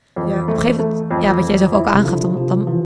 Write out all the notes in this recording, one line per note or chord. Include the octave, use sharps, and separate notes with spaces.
F2 E3
A3
A3
F2
F2
E4
C3
D3 F3
C3 F3
E3 F3